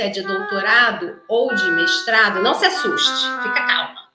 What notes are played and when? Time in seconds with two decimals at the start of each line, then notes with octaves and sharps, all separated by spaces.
0.25 G4
0.39 G#4
0.51 G4
1.50 F#4
2.33 F4
2.75 D4
2.90 D4
3.05 C4
3.22 C4
3.37 B3